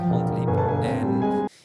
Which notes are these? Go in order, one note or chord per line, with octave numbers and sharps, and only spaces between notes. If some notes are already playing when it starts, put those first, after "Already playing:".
Already playing: F3 G5
E1
E1
G1 G#5
A5
G1 G#5
C4
G3
G#3 G#5